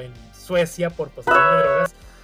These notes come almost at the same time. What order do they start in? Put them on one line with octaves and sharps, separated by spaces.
B4 E5 C#5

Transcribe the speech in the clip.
en Suecia por posesión de drogas,